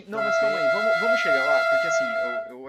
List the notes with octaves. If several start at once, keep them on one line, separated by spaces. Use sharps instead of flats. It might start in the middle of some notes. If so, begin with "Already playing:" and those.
E5 F5